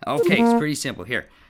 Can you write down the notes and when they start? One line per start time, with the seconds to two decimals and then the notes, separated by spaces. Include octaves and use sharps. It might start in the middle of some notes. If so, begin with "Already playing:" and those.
0.17 A#4
0.24 F4
0.30 G3
0.37 A#3